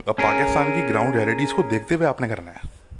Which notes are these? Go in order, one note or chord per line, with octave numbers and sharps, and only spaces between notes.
C#4 G#4 A#4